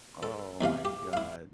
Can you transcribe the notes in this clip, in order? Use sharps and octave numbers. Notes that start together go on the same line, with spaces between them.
A4
B1 C3 E3 F5
G4
E4 F5